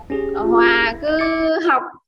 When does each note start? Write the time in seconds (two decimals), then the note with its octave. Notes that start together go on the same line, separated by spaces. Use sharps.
0.10 C#4 G4 G#4
0.42 F4
0.79 E4
1.19 D6 A6 C#7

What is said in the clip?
Hòa cứ học